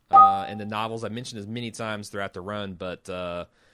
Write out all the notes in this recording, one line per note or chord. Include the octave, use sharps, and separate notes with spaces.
G5 D#6